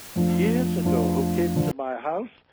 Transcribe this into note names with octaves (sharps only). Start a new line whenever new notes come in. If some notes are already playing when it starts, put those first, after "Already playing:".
F2 F3 A3 D4 F4
F2 F3 A3 D4 F4
D3 F3